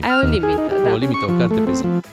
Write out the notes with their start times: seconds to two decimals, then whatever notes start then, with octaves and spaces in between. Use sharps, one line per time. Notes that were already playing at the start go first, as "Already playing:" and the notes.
0.10 F6
0.23 D#2
0.43 G#4
0.58 D#4
0.71 G4
1.02 C#4
1.14 C#6
1.29 F3
1.51 A3
1.67 C4
1.84 F3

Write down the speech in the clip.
ai o limită, da. O limită, o carte pe zi.